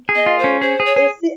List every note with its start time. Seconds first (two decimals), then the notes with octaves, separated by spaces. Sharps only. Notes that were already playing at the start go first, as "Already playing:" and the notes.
0.09 G#4
0.15 D#5
0.26 F4
0.39 C5
0.44 C#4
0.61 G#4 C5
0.80 G#4
0.86 C#5
0.96 G#4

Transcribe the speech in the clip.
que esse,